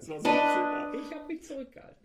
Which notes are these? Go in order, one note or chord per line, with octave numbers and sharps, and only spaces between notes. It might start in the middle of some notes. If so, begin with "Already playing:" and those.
D4 B4 D#5